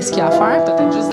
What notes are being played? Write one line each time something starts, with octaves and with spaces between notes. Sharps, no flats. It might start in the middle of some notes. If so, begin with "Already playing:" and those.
Already playing: G3 B3
E3 E4
E3 F4
E4
D4